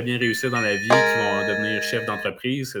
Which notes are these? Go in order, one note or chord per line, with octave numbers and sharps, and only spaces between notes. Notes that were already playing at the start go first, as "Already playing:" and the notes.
A6
A#6 D#7
G#3 A#4 G#6 A6